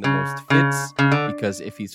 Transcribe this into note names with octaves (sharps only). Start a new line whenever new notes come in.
C#3
C#3
C#3
D3